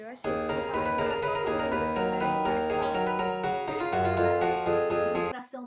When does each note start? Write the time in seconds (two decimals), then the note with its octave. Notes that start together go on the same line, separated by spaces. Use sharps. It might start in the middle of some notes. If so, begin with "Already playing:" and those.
0.24 D#2 G#4
0.49 C#3 A#4
0.74 D#2 B4
0.86 B4
0.98 C#3 A#4
1.11 A#4
1.23 C#3 B4
1.35 A#4
1.47 D#2 G#4
1.59 A#4
1.72 D#2 B4
1.96 F#3 A#4
2.21 D#3 B4
2.45 D#2 A#4
2.70 D#3 G#4
2.82 C#4
2.94 F#3 A#4
3.07 B4
3.19 F#3 A#4
3.44 C#3 F#4
3.68 C#3 D#4
3.80 F4
3.93 F#2 F#4
4.05 F4
4.17 F2 F4
4.41 F3 F#4
4.66 F2 G#4
4.90 F2 G#4
5.15 F3 G#4